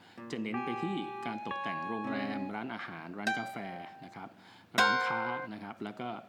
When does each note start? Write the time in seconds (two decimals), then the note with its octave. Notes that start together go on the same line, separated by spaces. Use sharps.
0.18 A#2
0.54 G4 G#5
1.51 C#5
2.04 C3 C#4
3.27 G5
4.78 A#4 C5 F#5